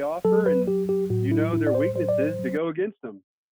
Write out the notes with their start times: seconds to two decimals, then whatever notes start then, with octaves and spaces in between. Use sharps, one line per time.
0.25 F#3 A4
0.46 B4
0.68 F#3 G4
0.89 G4
1.10 A2 F#4
1.32 E4
1.53 A2 E4
1.67 D5
1.75 C5
1.95 F#3 C5
2.09 D5
2.21 C5
2.39 F#3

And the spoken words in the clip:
offer and you know their weaknesses to go against them.